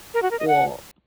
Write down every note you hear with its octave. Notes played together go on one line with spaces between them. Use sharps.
A#4
F#4
A#4
D#5
F#5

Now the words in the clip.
我。